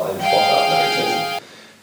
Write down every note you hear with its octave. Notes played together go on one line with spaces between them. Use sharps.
G#4 F5 G5